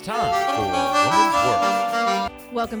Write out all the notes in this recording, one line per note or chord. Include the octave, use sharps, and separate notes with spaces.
A4 F5
G4
G5
C#4
D4
C#4
D4
E4
D4 F5
G3 A#3 D4
A#3 F5
G3